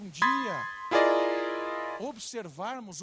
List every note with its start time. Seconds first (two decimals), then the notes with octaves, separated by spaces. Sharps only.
0.22 B5 C6 D#6 G#6 A6 B6
0.91 E4 F4 G#4 A#4 D5 D#5